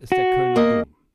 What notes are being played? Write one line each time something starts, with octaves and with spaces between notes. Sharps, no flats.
F#4
A#3 D#5